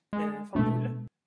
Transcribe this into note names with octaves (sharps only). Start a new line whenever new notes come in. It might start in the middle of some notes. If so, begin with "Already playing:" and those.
G#3
B2 G#3 A3 B3 D4